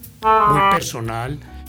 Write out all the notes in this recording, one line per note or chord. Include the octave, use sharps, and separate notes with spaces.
A3
G#3
G3